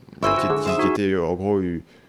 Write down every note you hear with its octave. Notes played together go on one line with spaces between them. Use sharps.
G1 C4 E4 C5 G#5 C#6 E6
F#4 G5
D3 G#4
C5 E5 D#6
D#4 F#4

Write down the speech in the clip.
qui, qui- qui était en gros une